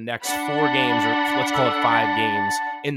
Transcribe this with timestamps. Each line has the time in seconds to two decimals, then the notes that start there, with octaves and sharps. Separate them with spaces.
0.22 D4 F#5 B5
0.58 A5
1.54 A4
1.90 A5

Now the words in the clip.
next four games, or let's call it five games in